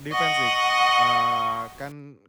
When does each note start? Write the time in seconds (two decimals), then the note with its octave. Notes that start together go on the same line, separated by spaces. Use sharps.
0.12 D#5 F#5 C#6